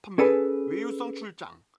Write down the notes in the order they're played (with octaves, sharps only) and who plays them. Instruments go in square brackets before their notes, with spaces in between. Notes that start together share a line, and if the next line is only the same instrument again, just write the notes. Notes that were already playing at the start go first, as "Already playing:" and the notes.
[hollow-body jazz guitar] C#4 G#4 A4 B4